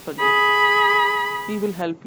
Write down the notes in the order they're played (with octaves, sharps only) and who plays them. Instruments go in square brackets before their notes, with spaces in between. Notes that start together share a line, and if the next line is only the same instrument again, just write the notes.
[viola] G#4 B5